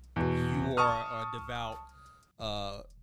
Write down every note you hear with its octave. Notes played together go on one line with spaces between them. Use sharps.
E2 B2
A5 C#6 D#6 F6